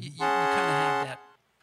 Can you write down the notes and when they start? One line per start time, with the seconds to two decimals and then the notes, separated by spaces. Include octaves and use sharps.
0.21 C#4 G#4 F#5 A5 C6